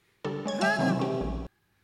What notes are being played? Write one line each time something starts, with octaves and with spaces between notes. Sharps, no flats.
D3 G3 D4 A4
G#3 C#5 G#6
G3 E5 G#5 E6
C3 D#3 E3 F#3 G#3 C4
B2 C#4 G4
A#1